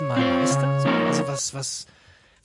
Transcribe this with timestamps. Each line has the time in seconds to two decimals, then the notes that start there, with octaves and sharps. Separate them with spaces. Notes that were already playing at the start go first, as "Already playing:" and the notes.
Already playing: C#5
0.17 C4 F4 C5
0.51 C#3
0.85 F3 A#3 D#4 A#4